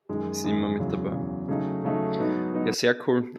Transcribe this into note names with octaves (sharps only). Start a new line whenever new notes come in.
F#2 D#3 G#3
F#2 D#3 G#3
E2 C#3 F#3
E2 C#3 F#3
C#3 F#3 A3 D#4
C#3 F#3 A3 D#4
G#2 F#3 B3 D#4
F#3 B3 D#4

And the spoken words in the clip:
Ist immer mit dabei. Ja, sehr cool.